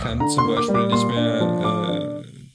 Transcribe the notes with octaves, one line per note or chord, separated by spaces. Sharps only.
D3 A#5
C6
A#3
D6
G3
D6
A#2 C6
D4
F3
F3 D6
D4